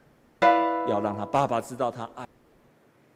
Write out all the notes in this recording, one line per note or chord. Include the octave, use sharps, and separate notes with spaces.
E4 B4 D5 F5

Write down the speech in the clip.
要让他爸爸知道他爱，